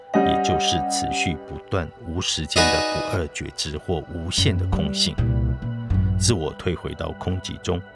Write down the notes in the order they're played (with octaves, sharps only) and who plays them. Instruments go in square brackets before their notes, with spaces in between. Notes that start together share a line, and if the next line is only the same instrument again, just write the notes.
[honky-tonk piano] G3 C#4 D#5 [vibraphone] F#5
[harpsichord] D#4 F#4 G#4 B4 D5 D#5
[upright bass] F#2
G3
C2 A#2
A#2
A1 F#2